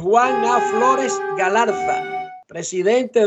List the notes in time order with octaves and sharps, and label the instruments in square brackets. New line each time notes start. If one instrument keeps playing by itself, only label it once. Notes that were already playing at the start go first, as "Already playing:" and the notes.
[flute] G4 [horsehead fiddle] G#4
[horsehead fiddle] F#5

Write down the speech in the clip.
Juan A. Flores Galarza, presidente